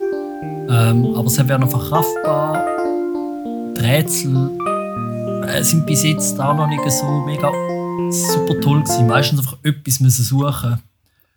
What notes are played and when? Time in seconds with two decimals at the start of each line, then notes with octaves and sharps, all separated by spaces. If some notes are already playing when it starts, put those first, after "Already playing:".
Already playing: F4 G4 G5
0.12 D4
0.42 D#3
0.74 A#3
1.04 A3
1.34 D3
1.63 D4
1.94 F4 A4 A5
2.16 F5
2.24 D#4 F4 D#5
2.54 F4 F5
2.67 D#5
2.78 F4 F5
2.85 D4
3.15 D4
3.45 A#3
3.76 F3
4.06 F4
4.35 F4
4.60 D6
4.66 G3 D#5 D#6
4.96 A#2
5.27 G3
5.57 A#2
5.87 G3
6.18 D4
6.42 F5
6.48 A#3 G5
6.60 A5
6.69 A#5
6.77 D4 C5 C6
7.08 F4
7.38 F3 C6
7.46 A#5
7.53 C5 C6
7.69 F4
7.98 F3
8.24 A#5
8.29 C4 A4 A5
8.59 A2
8.89 A2 F4 F5
9.09 D5